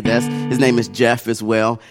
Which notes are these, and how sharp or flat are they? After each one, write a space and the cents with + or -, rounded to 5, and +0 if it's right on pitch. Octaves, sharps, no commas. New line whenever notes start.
D3 +0 B3 -40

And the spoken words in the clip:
That's his name is Jeff as well.